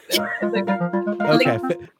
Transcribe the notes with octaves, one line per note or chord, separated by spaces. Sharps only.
G#3 A#4 F5
G#3 F4
G3
G3 A#4 F5
F3
G3 F4
G#3
G#3 A#4 F5
A#3
C4 F4
C4